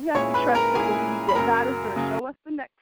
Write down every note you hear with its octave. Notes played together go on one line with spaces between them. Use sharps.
A#2 G#3 C#4 E4 C#5 C#6
B4 B5
A#4 A#5
A#2 G#3 C#4 E4 G#4 G#5
B5
F#2 C#3 F#3 A#4 A#5
C#3 F#3